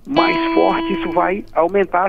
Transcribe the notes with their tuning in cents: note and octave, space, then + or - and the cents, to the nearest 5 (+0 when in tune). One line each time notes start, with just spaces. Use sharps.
E4 +5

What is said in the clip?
mais forte, isso vai aumentar